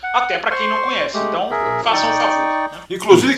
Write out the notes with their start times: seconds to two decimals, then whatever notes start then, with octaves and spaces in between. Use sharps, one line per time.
0.03 F#5
0.51 C5 C6 C#6
1.14 G#3 A3 G4
1.51 G#4 A#4 E5
1.93 D#4 D5 G5 C#6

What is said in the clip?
até para quem não conhece. Então, é façam o um favor. Né? Inclusive,